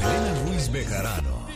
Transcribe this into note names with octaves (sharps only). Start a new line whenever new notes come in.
F4 F#4 G#4 A#4 B4 C#5